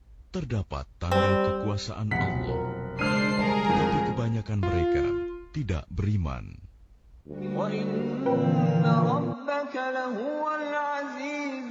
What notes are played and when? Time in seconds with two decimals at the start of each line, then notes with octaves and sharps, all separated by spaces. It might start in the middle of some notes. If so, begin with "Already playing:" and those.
1.11 G3 C4
2.11 F1 B2 F3 F#3 F#5 B6
2.49 A#4
2.99 C#3 G#3 D4 C5 F6 C7 D#7
3.39 G3 G#4 A#4 A5
3.69 F2
4.63 F4
7.27 D2 G3 F#4
8.26 A#2 D3 E3 F3 B4 G5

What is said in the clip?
terdapat tanda kekuasaan Allah. Tetapi kebanyakan mereka tidak beriman.